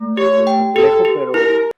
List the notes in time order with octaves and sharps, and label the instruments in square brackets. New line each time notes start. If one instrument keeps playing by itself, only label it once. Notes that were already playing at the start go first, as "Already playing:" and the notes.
Already playing: [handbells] A3
[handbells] G4 [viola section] C#5
[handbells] G5
[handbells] G4 [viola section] A4
[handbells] G4
[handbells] E4 [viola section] A#4